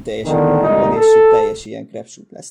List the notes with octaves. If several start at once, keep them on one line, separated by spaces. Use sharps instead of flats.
E2 D3 D#3
G1 C2 G#3 D#4
A4